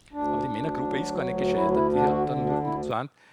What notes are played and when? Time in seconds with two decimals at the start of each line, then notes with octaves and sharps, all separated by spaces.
0.13 D2 D4
0.49 D2
0.85 F#3
1.21 D2
1.56 D2 E4
1.74 E4
1.92 D3 D4
2.10 F#4
2.28 D2
2.46 D4
2.64 D2 E4